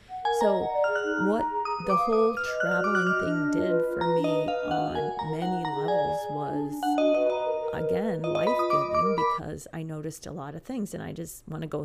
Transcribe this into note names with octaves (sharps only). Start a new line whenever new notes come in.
F#5
A#4 G#5
D#5 A#5
F#5
D5
F6
G#4
F#6
D#4
A#5
A#5
G#4
G#4 D#6
B4
D6
F5
B4 D#6
B4
F6
D#5
D5 F#6
F6
F#4
D6
F#4 F#6
D#5 F6
D4
D#5
F4
B4
F4
B4 A#5
D4
D#5
B4
B4 F5
D4
F#5
F#4
A#4 G#5
F#5
A#5
A#4
D#4 F#5
D#4
A#5
G#4
D5 G#5
D5
G#4
G#4
D4
D4
D4 F#5
F#4 D#5
B4 D#5
D#5 A#5
A#4
A#4
B4
B4
A#5
F4 D#5
D#5
B4
B5
F4 D#6
D#5 D6
D#5
D6
A#4
A#4 B5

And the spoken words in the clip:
So what the whole traveling thing did for me on many levels was again life-giving because I noticed a lot of things and I just want to go